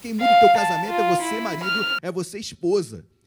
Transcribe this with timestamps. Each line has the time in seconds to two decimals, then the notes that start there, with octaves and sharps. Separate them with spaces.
0.20 F5
0.57 A5
0.88 F4
1.22 E4
1.63 F6